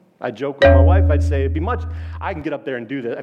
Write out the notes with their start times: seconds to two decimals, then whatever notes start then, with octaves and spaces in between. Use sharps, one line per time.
0.62 E2 C#5